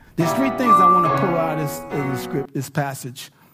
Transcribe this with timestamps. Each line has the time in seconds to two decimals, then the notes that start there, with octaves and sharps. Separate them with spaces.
0.20 A#2 G3 B3 E4
0.63 D4
1.05 C#3 E3 B3 C#4
1.90 A#2 F#3 B3